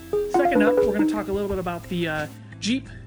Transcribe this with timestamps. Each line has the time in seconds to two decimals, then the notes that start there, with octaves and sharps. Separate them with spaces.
0.13 G#4
0.34 F4 F#5
0.45 F5
0.55 D4 B4
0.67 B4
0.78 G#4 B4
0.99 D#4